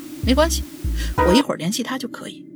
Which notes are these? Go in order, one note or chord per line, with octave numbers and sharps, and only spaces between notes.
C2
A1
C#2 D#4 A#4 B4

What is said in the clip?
没关系，我一会儿联系他就可以。